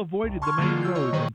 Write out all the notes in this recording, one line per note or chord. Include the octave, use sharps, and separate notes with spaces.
C2
A5 C6 C#6 F6 G#6
D3 G3 G#3 A#3 F4 G#4
E6 G6 C7
C#5 D#5 C#6 G6
D#3 F#3 G#4 B4 C5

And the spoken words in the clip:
avoided the main roads and